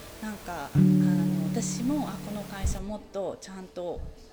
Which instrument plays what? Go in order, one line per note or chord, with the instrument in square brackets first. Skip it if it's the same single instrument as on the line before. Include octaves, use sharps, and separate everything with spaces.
[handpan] D3 F#3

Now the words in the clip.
なんかあの私もあこの会社もっとちゃんと